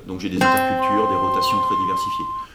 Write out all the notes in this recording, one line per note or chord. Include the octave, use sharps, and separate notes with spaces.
C4
C6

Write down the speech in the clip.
Donc j'ai des intercultures, des rotations très diversifiées.